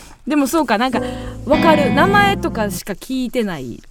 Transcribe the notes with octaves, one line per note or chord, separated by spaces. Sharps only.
A1 B3 D4 C5
B1 A2 F3 G3 B3 C4 D#4